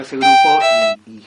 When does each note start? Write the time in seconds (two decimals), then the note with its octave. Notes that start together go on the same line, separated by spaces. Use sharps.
0.22 G5
0.61 E5